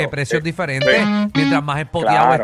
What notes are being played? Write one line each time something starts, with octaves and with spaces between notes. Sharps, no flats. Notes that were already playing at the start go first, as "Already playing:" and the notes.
D5
G#3
C#4